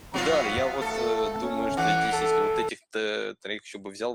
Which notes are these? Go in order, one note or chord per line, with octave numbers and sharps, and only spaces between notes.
F#3 B3 F4
A3 A4
C#4
E3 F#5
A4